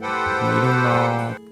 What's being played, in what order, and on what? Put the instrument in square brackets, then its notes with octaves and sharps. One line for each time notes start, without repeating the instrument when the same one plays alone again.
[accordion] G4 A4 B4 C5 F#5 G5